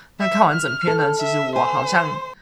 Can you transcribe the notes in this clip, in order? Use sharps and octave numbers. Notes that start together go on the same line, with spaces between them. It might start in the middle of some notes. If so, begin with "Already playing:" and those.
E5
F6
A4
E5
C5 G#5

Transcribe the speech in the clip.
那看完整篇呢，其实我好像